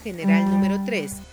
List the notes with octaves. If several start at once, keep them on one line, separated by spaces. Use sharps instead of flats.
G3